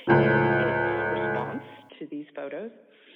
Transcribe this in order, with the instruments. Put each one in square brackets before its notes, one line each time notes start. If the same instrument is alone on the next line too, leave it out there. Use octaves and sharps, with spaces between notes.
[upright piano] C#2 A2 F3